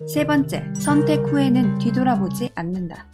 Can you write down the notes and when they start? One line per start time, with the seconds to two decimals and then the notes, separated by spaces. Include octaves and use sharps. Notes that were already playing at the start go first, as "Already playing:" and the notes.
Already playing: D#3
0.16 C3
0.53 G3
0.89 C#3 A#4
1.26 G3
1.63 G3 C4
1.87 C4
1.98 C#3
2.11 C#4